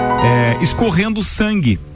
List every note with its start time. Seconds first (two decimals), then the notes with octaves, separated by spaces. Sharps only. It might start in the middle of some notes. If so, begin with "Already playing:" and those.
Already playing: B2 G#3 B3 F#5
0.10 B5
0.18 A#5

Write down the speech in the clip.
é, escorrendo sangue.